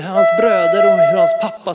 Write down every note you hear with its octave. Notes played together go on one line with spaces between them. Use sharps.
E5